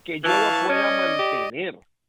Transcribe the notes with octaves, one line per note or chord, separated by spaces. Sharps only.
E3 F5 A5 C#6
C#4 D5 D#5
G4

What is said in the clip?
que yo lo pueda mantener.